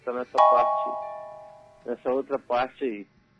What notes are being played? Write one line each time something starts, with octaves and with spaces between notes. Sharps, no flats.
D#5 E5 G5 G#5 B5 C#6